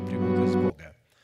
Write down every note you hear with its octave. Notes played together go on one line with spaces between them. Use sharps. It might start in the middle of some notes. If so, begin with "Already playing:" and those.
Already playing: G2 F#3 B3
F#4
F#4